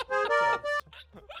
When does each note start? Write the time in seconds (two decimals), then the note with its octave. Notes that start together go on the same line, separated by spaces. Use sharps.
0.10 G#4 C5
0.29 A#4 D5
0.65 D5